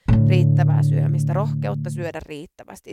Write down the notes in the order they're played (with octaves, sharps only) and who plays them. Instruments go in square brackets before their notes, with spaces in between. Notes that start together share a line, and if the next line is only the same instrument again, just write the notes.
[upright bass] A2 D3